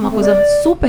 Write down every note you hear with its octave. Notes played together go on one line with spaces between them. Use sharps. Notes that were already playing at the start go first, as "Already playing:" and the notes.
C4
A3
D5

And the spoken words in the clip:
uma coisa super